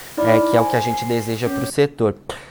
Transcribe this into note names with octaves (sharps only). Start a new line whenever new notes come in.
D#4 E4 D5 B5
C5 G#5
C7
C#4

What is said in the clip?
É, que é o que a gente deseja para o setor.